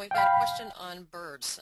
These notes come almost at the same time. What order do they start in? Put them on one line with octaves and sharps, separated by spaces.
G5 F5 B5